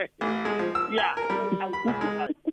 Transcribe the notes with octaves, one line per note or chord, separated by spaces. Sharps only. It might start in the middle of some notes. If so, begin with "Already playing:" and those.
A1
G#3
F3
E6
G#5
A#4
G3
B5
C#2
G#3